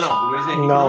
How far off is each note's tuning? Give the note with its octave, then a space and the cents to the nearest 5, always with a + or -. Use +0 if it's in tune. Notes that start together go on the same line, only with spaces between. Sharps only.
G#5 -20 B5 +0 D#6 -25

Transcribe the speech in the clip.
não, não o Luiz Henrique não.